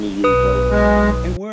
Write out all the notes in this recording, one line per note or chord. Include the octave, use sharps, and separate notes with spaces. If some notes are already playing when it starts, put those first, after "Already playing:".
B1 B4 D#6
G#3